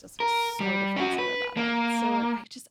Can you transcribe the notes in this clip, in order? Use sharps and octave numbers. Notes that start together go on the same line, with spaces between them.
A#4
G3
C#4 F#4
B4
A#3